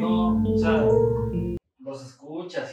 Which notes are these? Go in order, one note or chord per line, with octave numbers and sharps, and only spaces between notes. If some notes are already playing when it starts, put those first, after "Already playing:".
Already playing: A3 A4
A1
G2
A3
C2 A4
A#2 A4
A#4
C2
A2
F3